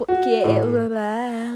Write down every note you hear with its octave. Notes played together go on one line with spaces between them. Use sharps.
F#4
A2 E3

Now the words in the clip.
que,